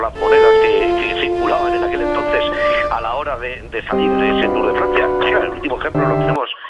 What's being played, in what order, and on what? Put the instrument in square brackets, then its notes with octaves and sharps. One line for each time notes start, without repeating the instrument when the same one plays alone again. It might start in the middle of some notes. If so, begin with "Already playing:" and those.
[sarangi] A4
F4
F4
D4
D5
[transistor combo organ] G3 C4 G4 C5 D#5
D4 F4 F#4 B4
D3 D#3 D4 G4 C5 E5